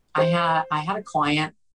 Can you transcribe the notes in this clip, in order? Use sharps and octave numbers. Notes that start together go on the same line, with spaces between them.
C5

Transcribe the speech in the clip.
I had I had a client,